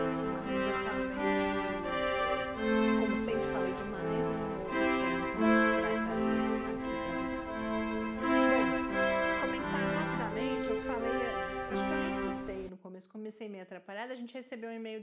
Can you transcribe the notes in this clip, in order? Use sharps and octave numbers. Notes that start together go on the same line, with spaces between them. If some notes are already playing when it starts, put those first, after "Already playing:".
Already playing: E3 C4 A4
G3 C4 G4 C5
G3 D4 G4
C4 G4 D5
A3 C4 A4 C5
D3 C4 G4 C5
E3 C4 A4
C4 E4 G4 C5
A3 E4 C5
A3 C4 G4
C4 E4 C5
A3 E4 C5
C4 E4 C5
G3 E4 C5
E3 G3 D4 G4 C5
C4 A4 C5
C4 G4 D5
G3 C4 G4